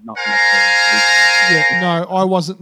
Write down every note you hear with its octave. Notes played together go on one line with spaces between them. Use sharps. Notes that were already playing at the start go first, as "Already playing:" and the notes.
A#4 C5 F5 G#5 A#5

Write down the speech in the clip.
not necessarily live the Catholic. Yeah, no, I wasn't.